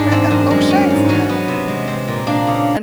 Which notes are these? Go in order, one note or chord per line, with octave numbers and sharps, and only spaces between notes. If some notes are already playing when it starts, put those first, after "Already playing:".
Already playing: G#2 G#3 D4
C4
F#2
G#3
C#4
G#2
F#3 C#4
B3
C3
G#3
C4
A#2
A#3 D4
C#3